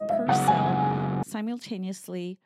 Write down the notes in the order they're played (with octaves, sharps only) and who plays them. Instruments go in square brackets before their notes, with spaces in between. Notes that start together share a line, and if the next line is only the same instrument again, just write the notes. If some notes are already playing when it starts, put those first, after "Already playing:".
Already playing: [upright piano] D#5
E5
[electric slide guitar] C#3 F#3 B3 D#4 G#4 [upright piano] F#5
[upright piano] G#5